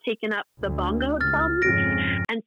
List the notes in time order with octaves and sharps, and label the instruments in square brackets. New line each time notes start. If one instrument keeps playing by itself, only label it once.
[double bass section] D2
[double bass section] C#2 [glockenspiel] F6 A6
[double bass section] F2 G#2 C#3 [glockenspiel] A#6 D7